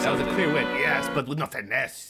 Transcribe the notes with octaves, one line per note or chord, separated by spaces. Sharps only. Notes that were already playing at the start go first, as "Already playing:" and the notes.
Already playing: F#3 B3 D4 A#4
B4
D3 F3 A#3 C#4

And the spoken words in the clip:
That was a clear win. Yes, but with no finesse.